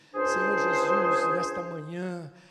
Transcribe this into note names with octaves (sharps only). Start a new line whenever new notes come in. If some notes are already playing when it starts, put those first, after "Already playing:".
C#2 D4 G#4 C5